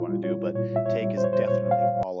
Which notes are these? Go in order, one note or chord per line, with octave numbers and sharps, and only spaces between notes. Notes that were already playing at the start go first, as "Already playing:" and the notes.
Already playing: A#2 E4 F4
G3
C#5
A#2 C#5
E5
C#5
G3
C5
C#5
C5
A#2 C#5
F5